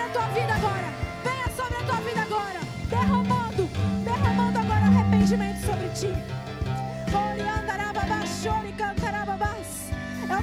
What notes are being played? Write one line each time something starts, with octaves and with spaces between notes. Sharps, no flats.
C3
B2
A2
B2
B2
A2
G2
A2
B2
B2
G2
A2
A2
G2
A2
A2
G2
G2
B2
A2
B2
C3
D3
C3
F3
E4
F4
E4
F4
F4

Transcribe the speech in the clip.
a tua vida agora. Venha sobre a tua vida agora, derramando, derramando agora arrependimento sobre ti. Eu